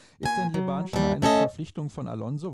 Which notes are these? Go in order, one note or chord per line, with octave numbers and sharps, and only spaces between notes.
A#2 G#5
F#3
D#2 G3
A3 C#4 A4 D#5